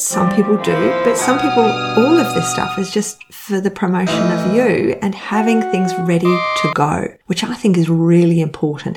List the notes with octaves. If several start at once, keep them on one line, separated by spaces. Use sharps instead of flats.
D#2 F3 G3 C4 C5 D5
G#1 F3 A#3 E4 C5
G2 B2 F#5 G#5 D#6 F6
A1 E3 D#4
F#4
D#5 C6 D6